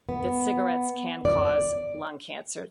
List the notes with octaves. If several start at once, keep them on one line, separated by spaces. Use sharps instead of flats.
B3
D5